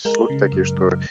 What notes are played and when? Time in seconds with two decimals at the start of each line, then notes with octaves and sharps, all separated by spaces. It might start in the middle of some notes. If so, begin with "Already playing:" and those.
0.05 G#3 A#4
0.30 C#3
0.53 F#2
0.78 F#2